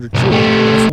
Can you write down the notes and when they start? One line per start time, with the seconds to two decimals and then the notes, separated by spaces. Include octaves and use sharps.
0.14 C2 A#2
0.32 A3 G4